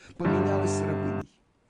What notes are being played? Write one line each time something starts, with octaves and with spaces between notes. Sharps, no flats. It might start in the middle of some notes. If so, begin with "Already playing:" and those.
G1 G2 D3 G3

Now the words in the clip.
поменялась с рабыней.